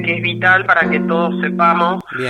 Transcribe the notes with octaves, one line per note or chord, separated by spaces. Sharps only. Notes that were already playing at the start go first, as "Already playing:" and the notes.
Already playing: A#2 F3 G#3 B3 F4
F#3 A#3 F4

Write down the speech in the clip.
que es vital para que todos sepamos